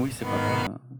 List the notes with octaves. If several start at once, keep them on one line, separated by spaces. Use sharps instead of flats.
G#2 D#3 B3 F5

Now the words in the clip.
Oui, c'est pas vrai.